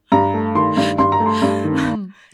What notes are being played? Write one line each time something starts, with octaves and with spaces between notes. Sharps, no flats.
G2 A#5
A3
D#3 C6
G2
G2 C6
A#5
A3
C6
G2
D#3